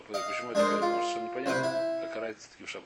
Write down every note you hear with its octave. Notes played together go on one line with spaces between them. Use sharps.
D#5 F5
G#3 D4 G#4 A#4 C5
F4
C2 C4 F#5 B5
E4